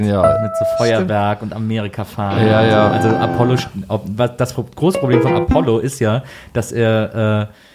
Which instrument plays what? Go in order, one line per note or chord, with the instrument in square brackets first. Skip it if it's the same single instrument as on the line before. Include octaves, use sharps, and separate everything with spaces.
[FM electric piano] E5
[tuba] F2 [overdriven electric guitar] C3 E3 [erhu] G5
[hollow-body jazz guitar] C#5
E4 G#4 A#4 B4 E5
E3 F4 B4 G5 A#5
C4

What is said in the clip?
genial. Mit so Feuerwerk und Amerika fahren. Ja, und ja. So. Also Apollo, das große Problem von Apollo ist ja, dass er äh,